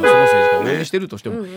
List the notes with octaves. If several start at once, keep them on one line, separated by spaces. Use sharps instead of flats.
G#4 B4